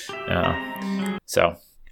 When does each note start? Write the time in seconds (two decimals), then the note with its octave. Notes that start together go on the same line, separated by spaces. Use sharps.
0.09 G4 E5
0.44 G#3 C4 A#5
0.75 G3
0.99 F#3 G#4